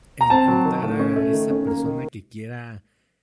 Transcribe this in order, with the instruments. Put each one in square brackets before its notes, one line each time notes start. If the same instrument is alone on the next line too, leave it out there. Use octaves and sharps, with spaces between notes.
[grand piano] A#5
C4 A5
F#3
D#3
A2
C#4
A3
D#3
C#4
A#3
D#3